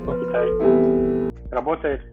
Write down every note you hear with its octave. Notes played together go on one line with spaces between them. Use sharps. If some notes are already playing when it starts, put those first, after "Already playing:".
Already playing: F3 B3
B4
B4
A4
E2 C3 G3 B3 E4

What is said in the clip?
Круто. Китай. Работает,